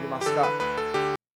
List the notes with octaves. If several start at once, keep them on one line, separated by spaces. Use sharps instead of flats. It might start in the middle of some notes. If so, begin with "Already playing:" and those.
Already playing: G2 E3
G4
D3 A4
B4
D2 B4
A4
D3 G4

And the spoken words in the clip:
de mascar,